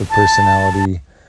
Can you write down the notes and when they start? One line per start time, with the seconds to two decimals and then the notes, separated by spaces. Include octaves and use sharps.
0.10 A5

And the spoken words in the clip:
of personality,